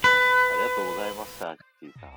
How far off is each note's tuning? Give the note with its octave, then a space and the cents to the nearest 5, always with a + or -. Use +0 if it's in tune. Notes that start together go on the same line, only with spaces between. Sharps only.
B4 +25